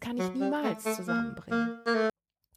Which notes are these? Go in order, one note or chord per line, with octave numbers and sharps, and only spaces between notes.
F#3
G3
A3
A3
A#3
A#3
A#3
A3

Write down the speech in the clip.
kann ich niemals zusammenbringen.